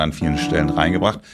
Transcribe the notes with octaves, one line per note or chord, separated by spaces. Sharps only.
D3
E3
E3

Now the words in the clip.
an vielen Stellen reingebracht.